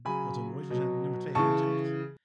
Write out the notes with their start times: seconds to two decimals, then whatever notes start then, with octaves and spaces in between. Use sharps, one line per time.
0.05 C#3 F#3 G#5 B5
0.70 B2 F#3
1.35 C#3 E3 A5 C#6